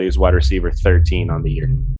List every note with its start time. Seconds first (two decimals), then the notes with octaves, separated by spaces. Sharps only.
0.09 B1
0.25 E2
0.36 C2
0.51 F1
0.71 F1
0.83 E2
1.01 C#2
1.17 G#2
1.30 D3
1.44 G1
1.63 C3
1.79 F1